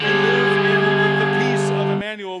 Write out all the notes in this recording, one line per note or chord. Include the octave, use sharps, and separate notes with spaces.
D3 G3 G#4